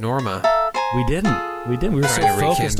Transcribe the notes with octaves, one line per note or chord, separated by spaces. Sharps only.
C#5
A4 E5 F5 A#5
C5 G#5 A#5
F4 G#4 A4 D#6
B4 F5 F#5 A#5
G#4 G5